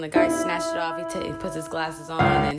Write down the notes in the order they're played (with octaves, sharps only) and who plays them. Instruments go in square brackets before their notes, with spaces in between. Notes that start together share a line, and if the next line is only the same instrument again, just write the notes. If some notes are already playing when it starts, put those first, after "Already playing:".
[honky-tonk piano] E4
[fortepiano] C#2 F4 F5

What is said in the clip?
the guy snatched it off, he, ta he puts his glasses on and